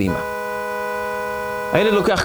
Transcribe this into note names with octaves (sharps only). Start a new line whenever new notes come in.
G#3 B4